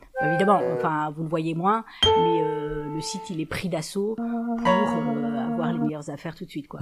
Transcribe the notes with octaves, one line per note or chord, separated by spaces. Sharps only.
C5 G5 G6
C#5
B2
A#4 B4
A4 G7
A#3
C#5 A#5 B5